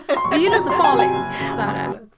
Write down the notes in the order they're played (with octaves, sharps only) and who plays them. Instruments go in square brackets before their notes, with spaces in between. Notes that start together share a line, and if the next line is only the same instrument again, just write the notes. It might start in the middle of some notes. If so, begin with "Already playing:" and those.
[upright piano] C6
F1 C#6
F2 C3 F#3 A#5
F1 C6
G#5
F2 C3 F#3
G#5
F#1
F#2 C#3
F#1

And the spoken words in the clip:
Det är ju lite farligt. Där. Absolut.